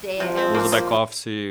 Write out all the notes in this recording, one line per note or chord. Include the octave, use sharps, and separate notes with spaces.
C3 F3
C4
A#3
A#3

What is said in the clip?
É, é uma... Usa back-office